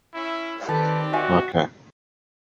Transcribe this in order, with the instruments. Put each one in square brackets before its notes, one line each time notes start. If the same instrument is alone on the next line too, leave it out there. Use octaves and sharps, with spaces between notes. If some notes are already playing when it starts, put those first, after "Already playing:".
[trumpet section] C#4 E4
[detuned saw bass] D#3 [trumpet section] C4 G4 D5 [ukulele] A4 [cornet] B4
[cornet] F#4 [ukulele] D#5 E5 G#5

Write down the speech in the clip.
Okay.